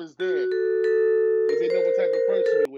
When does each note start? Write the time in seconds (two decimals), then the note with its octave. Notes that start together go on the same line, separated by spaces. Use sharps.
0.20 F#4
0.52 A4
0.84 A4
1.49 A#4
1.70 C5
2.13 A#4
2.46 A4